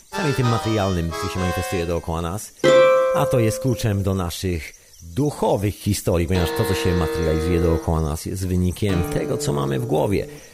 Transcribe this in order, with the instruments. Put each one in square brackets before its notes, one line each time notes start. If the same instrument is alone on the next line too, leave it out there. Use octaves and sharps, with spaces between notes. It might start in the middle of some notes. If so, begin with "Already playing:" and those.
[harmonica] G3 G#3 A5
D#3 B4 D#6
D5 D#5
E4 G#4 C#6
F#4 C5 C#5
[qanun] C5 E5 C#6 D6
[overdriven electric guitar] E4 A#4
[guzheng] D3 D#3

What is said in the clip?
Samym tym materialnym, który się manifestuje dookoła nas, a to jest kluczem do naszych duchowych historii, ponieważ to, co się materializuje dookoła nas, jest wynikiem tego, co mamy w głowie.